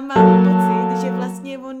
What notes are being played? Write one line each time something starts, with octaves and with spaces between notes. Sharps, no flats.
F#3 A#3 A4